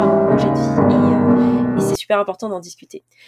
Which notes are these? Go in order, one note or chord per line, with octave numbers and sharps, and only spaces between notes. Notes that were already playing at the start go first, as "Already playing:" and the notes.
Already playing: G#1 G#2 E3 G3 C#4
D#2 C#3 G#3 D#4
G#1 G2 D#3 G#3 B3
B1 B2 A#3
D#3 G3